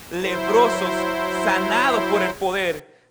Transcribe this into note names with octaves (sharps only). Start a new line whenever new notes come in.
F#3 E4 C5